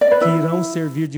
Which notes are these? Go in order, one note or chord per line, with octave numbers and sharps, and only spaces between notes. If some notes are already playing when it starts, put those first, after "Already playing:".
D5
B4
E4